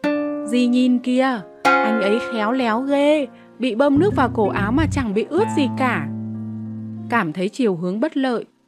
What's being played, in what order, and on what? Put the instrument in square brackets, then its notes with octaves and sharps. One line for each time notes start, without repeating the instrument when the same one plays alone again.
[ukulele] D4
[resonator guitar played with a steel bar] C#4 F4 C5 F#5 G#5
[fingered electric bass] A#2 [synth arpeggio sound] D#3 G3
[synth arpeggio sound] F2 C4
C4 F4 G4
B1 A#2 F#3
[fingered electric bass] A#1 F#2
[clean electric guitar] A2 A5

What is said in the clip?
Dì nhìn kia, anh ấy khéo léo ghê, bị bơm nước vào cổ áo mà chẳng bị ướt gì cả. Cảm thấy chiều hướng bất lợi,